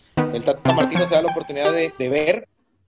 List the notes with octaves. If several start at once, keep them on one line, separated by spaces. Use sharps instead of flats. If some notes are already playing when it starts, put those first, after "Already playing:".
D#3 B3
C3 A5
C4 C5
F3 C#6 G#6
G5
G4